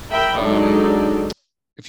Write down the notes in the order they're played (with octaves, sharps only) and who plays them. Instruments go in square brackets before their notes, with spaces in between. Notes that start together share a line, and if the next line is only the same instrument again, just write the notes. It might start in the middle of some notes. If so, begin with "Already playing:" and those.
[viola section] A#4 E5 G5 B5
F#3 G#3 D4 D#4 A4 D5